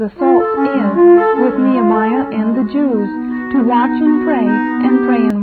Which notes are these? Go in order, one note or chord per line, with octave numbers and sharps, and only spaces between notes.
F4
A4
C#4
G#3
F4
A4
C#4
G#3
F4
A4
C#4
G#3
F#4
B3
D#4
B3
F#4
B3
D#4
B3
F#4
B3
D#4
B3
G4
B3